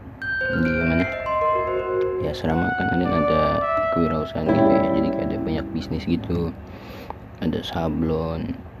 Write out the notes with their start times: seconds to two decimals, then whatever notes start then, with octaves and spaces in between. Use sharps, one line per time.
0.22 G6
0.41 C5
0.53 F6
0.65 D7
0.81 E5
1.00 C7
1.13 D#5
1.26 C6
1.41 A#4
1.55 F#4
1.67 C5
1.79 F#4
2.49 F#5
3.05 D5
3.62 E5
4.46 G3 C#4 E4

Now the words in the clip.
di mana? Ya selama kan Aden ada kewirausahaan gitu ya. Jadi kayak ada banyak bisnis gitu. Ada sablon